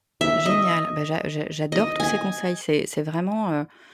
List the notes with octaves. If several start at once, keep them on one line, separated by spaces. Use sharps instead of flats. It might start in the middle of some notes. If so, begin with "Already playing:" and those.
E5
D#5
D#5
G#5